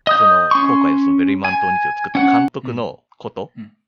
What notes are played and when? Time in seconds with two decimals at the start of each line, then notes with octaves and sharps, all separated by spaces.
0.07 D#5 D#6 G6
0.51 C#4 C6 C#6
1.44 G#5
2.15 C#4 F#5